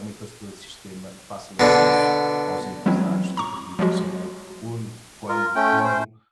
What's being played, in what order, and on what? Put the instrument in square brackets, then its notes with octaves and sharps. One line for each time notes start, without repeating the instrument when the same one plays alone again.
[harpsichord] B2 D3
[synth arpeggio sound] E3 F#3 G#3 C4 C#4 E4
A#5 C#6
F3 F#3 G#3 F#4
[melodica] F4 A#4
A3 C#4 G5
C5